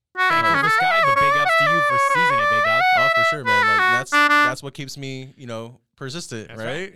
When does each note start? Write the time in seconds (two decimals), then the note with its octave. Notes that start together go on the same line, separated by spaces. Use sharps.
0.17 F#4
0.30 E4
0.43 E4
0.55 C#4
0.62 G#4
0.67 A4
0.80 F#5
0.91 E5
1.04 C#5
1.16 C#5
1.33 D5
1.45 F#5
1.49 E5
1.66 D5
1.91 C#5
2.09 C#5
2.15 B4
2.30 C#5
2.40 D5
2.64 E5
2.81 F#5
2.98 E5
3.14 E5
3.46 B4
3.63 A4
3.79 F#4
4.12 D4
4.29 D4